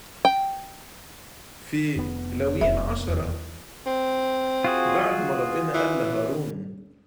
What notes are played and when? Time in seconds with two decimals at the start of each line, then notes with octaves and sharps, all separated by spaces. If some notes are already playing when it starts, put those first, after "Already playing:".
0.25 G5
1.96 F1 B3
2.61 E1 A#3 E5
3.08 E2
3.86 C4
4.64 F4 F#4 G#4
5.74 E3